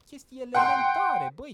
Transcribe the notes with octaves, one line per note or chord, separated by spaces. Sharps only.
F#5 G5 C6